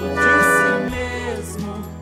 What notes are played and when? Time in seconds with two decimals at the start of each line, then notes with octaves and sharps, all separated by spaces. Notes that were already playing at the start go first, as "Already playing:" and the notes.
Already playing: E2 C#3 F#3
0.15 B4 D5
0.59 G2 E3 G3 D4